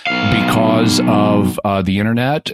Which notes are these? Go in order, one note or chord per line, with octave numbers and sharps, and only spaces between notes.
B1 F5